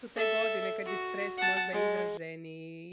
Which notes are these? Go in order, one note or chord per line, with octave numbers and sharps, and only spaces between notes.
A4 E5
F#4
F#5 A5
G#3